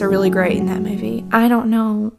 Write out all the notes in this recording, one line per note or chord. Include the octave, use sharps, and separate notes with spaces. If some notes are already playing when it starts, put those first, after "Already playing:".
Already playing: F#2 E3 A4
C#3 F#4
G#4
F#2 F#4
G#3
C#3
F#4